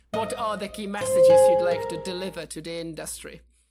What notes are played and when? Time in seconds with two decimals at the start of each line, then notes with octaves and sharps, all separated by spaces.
0.14 D#5
1.01 C5
1.30 G#4
1.71 A#4